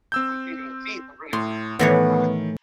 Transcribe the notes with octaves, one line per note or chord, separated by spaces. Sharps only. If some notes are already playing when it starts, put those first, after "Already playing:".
C4 E6 G6
A2 C6
A2 D#3 E3 B3 C#5